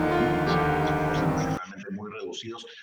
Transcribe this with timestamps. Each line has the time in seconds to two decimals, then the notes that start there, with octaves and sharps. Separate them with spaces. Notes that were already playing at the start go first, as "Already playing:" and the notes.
Already playing: D#2 D3 F3 D#4
0.12 F4
0.46 D#2 D3 F3 G4
0.81 D#4
1.16 A1 G2 D#3 C4